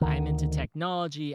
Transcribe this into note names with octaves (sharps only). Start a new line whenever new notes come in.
D2 D3 D#3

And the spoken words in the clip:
I'm into technology.